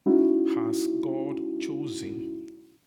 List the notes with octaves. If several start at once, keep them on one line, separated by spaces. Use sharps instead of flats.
G#3 C#4 D#4 E4 F#4